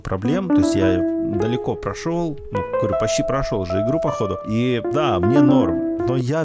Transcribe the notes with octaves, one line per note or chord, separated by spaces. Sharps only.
B3
D4
E4
E4
F4
G#4
B4
C5
E5
E5
D5
F4
F4
D4
C4
E4
F4